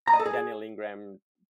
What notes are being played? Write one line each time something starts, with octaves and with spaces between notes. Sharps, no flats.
A#5
D#5
A4
G#4